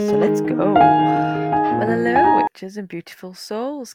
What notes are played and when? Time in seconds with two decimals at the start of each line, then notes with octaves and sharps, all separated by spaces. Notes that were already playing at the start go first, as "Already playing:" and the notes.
Already playing: G#3
0.08 G#4
0.26 D#3
0.45 D#3
0.62 D#3
0.76 F5
0.80 D#3 G#5
0.99 D#3
1.16 D#3
1.34 G#4
1.52 D#4 G#5
1.71 A#2
1.87 F3
2.05 F3
2.16 G#5
2.24 D#4 A#5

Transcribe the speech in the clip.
So let's go. Well, hello, witches and beautiful souls.